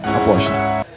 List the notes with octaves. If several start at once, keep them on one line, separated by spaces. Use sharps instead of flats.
G#2 G#3 C#4 E4 F#5
C#5
E5
F#5